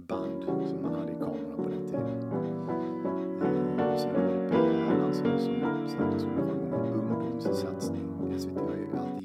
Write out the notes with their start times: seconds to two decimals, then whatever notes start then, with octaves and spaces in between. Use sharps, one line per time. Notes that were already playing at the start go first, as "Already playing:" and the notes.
0.10 F#3 C#4 E4 A#4
0.47 C#3 E3 G3 C#4 F#4
0.84 E3 A#3 D4
1.20 D3 A#3 C#4
1.57 D3 F#3 A#3
1.94 A#2 F#3 C#4
2.31 E3 G3 B3 E4
2.67 F#3 B3 E4
3.04 F#3 C#4 E4
3.41 D3 F#3 B3
3.78 D3 A#3 D4 F#4
4.15 F#3 A#3 C#4
4.51 E3 A#3 E4 G4 B4
4.88 D3 F#3 B3
5.25 C#3 F#3 A#3
5.62 D3 A#3 E4 A#4
5.98 G2 D3 A#3 E4
6.35 C#3 E3 G3 C#4
6.71 A#2 G3 C#4 E4
7.08 E3 A#3 E4
7.45 G2 F#3 C#4 G4 B4
7.82 F#2 E3 A#3
8.19 F#2 C#3 F#3
8.56 D3 G3 C#4 E4 B4
8.92 C#3 F#3 B3 F#4